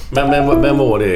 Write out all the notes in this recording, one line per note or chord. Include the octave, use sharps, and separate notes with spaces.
F5
F#5
F5
E4
D#4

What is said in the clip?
Men, men vem var det?